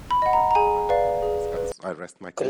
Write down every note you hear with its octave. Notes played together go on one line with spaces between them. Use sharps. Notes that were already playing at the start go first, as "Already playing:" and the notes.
B5
D#5 F#5
A#5
A#5
G#4 G#5
B4 D5 F5
G#4
B4